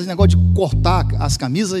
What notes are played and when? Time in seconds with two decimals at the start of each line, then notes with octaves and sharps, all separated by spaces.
0.20 F2
0.72 G#1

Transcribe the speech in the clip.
esse negócio de cortar as camisas